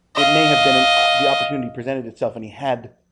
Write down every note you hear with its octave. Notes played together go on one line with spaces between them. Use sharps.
D#5 F5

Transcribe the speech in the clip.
It may have been an, uh, the opportunity presented itself and he had